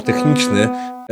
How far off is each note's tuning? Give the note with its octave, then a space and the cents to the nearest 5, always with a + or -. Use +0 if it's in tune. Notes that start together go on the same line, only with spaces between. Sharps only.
B3 +15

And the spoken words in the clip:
techniczny